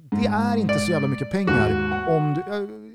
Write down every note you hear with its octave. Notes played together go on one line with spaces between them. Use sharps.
G#2
D5
D#2 G#2 F#4
F#5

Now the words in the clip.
Det är inte så jävla mycket pengar. Om du, jag,